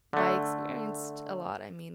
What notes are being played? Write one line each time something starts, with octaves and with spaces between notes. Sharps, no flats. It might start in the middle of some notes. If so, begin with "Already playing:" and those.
D3 A3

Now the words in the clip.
by experienced a lot, I mean